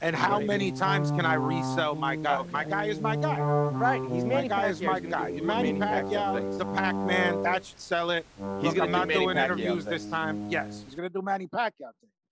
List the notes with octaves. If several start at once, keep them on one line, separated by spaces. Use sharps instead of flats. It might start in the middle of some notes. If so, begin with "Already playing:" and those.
B2
C3
D3
C3
D#3
F3
D#3
D3
D3
C3
B2
G#2
F2
F2
G2
G2
G2
G2
G2
F2
F2
G2
G#2
G#2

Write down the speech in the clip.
And You how what I many mean? times can I resell my guy? My guy is my guy. Right. He's Manny my guy Pacquiao. is my guy. do Manny, what Pacquiao, the Pac Man, that should sell it. He's Look, gonna I'm do not Manny doing Pacquiao interviews this time. Yes, he's going to do Manny Pacquiao thing.